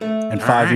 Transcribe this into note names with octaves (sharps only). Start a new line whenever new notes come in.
A3